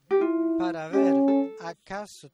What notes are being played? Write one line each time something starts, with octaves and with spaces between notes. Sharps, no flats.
G4
E4 F4
C#4 G4
A4